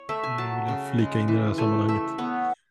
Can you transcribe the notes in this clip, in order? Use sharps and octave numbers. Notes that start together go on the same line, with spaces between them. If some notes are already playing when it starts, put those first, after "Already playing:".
Already playing: C#5
A3 E5
G#5
F#3 A5
C#3
G#3
E3
A3 G#5
A3 E5
B3 C#5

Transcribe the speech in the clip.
eh, vill jag flika in i det här sammanhanget.